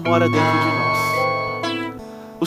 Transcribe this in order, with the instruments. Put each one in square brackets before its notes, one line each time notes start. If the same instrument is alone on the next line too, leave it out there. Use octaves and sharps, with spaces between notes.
[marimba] A2 B3 F4 [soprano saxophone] C#6
[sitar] A2 D#3 [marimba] D4 A#4
[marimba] B4 C5 G5
[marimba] C4 [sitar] E4